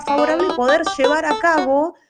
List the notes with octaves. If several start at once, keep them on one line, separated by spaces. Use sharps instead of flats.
A3
B3
C4
D#4
E4
G4
G4
B4
A4
F#4